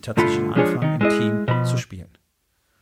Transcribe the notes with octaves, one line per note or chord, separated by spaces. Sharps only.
G2 D3 A3 F4 F#5 B5
F3 G#3 D4 F4 G#4 C#5
D#3 D#4
G#3 E4 D#5
B2 F3 B5